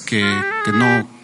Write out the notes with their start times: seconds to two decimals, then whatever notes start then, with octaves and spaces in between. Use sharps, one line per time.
0.22 F4
0.32 F#4
0.42 G4
0.51 A4
0.61 G#4
0.71 G#4
0.81 G4